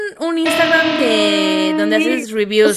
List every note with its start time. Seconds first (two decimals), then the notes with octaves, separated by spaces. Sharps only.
0.46 D#4 E5